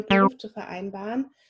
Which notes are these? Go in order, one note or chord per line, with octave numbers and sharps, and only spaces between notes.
G3